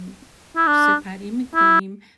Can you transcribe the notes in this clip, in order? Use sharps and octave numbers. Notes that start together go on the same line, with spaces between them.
E4
D4
E4